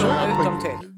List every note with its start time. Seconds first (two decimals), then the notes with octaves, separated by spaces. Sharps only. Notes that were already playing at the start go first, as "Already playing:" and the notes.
Already playing: G2 D3 F3
0.10 A5
0.31 A#5
0.39 C6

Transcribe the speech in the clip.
låna ut dem till?